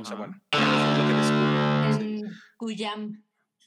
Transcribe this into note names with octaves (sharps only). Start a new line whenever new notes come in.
D2 D3